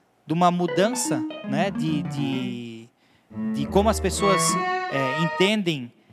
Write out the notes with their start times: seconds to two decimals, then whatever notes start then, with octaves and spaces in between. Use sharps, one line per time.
0.68 B4
0.81 B3
0.93 A5
1.05 D#4
1.30 D#5
1.44 G#3
1.62 D#2
1.75 A#3
1.87 F2
2.05 D3
2.17 A#2
2.33 G3
3.30 A2
3.65 D#2
4.16 E3 C#6
4.52 F#4
4.93 A#4 D#5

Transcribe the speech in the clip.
de uma mudança né, de, de, de como as pessoas é, entendem